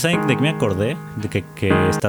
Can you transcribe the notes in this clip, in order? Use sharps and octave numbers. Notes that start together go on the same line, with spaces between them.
D#3 G#3
D#3 G#3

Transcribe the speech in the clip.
saben de qué me acordé, de que, que está